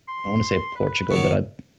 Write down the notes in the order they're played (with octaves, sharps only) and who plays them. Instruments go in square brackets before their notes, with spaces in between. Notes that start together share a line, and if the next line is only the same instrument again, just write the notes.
[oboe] C6
B4
[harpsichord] F#2 D#3 F#3 [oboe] C#6